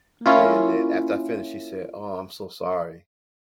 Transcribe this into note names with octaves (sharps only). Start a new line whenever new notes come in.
A#3 C#4 E4 F4